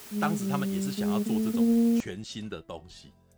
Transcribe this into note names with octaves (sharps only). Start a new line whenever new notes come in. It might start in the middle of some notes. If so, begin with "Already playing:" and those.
G#3
G3
G#3
A3
A#3